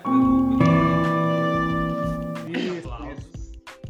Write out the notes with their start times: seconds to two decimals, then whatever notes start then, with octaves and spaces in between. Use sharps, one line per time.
0.05 A#2 C4 C#6
0.61 E3 D5